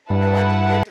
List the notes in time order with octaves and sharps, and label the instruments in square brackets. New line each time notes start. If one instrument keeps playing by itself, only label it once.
[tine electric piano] G2 G3 [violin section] E4 B4 F#5 A5